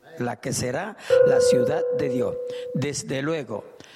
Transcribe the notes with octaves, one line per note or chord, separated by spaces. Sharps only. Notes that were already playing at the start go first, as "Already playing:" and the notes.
B4 C5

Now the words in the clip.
la que será la ciudad de Dios. Desde luego,